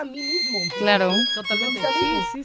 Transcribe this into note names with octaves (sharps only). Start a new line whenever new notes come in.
C7
B4
G#6
C#6
A#4